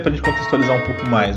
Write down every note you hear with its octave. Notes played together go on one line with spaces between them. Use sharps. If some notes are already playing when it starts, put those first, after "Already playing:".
A3 A#5
D#4
A3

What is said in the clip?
para a gente contextualizar um pouco mais,